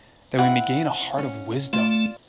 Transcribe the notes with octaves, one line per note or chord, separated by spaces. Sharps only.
C4 E4 F#5
C#4
A3 F4 D5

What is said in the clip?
that we may gain a heart of wisdom,